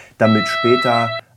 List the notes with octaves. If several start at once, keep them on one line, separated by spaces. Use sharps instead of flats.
E5